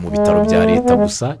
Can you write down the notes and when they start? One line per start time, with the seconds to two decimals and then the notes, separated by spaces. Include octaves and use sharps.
0.08 G#3
0.40 A3
0.71 B3
0.82 B3
0.92 G#3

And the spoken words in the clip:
mu bitaro bya leta gusa